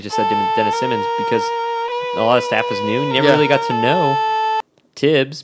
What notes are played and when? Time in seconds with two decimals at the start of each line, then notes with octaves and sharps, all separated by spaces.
0.12 A4
0.72 A#4
1.91 B4
3.11 A#4
3.71 A4